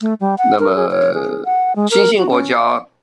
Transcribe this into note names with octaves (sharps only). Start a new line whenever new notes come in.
A3
G3
F#5
A#4
G#4
C#5
G#4
F#5
G#3
A#4
F#4
C#4